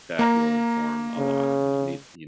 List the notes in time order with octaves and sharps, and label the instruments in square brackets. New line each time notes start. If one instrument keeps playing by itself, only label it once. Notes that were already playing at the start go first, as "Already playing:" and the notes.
[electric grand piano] A#3 A#5
[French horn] C#3